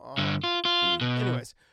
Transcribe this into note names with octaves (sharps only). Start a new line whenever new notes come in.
G2 D3
F4
F4
B2